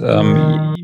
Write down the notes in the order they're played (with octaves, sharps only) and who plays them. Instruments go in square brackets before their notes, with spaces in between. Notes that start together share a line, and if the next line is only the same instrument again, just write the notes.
[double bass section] A#2 D#3